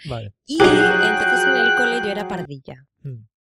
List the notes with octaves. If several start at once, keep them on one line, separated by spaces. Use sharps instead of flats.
F3 F#3 D#4 G4 G#4 G5 F#6